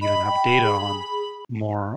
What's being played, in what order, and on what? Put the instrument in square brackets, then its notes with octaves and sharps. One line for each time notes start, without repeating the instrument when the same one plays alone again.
[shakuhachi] D#5 [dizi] B5
[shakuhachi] G5
G#4